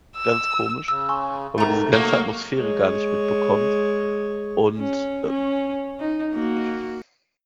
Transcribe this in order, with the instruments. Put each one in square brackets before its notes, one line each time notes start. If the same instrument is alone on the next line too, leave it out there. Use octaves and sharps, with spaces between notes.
[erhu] E6
[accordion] C#3 [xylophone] E6
[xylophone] G#5 C6 C#6
[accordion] G#2 C3 D#3 [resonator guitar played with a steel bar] A3 A#5
[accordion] C3 F#3 C#6 [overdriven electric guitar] A#3
[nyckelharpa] G#3 C#5
[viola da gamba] C#4
C#4
D#4
A#3 F#4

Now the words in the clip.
ganz komisch, weil man diese ganze Atmosphäre gar nicht mitbekommt. Und äh,